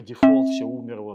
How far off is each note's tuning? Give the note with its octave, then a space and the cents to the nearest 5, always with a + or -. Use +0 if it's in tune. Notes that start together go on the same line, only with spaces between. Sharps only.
C4 +35 E5 -30